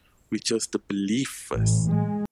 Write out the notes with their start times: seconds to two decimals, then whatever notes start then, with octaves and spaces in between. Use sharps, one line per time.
1.53 A1
1.89 G#3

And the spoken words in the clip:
We chose to believe first.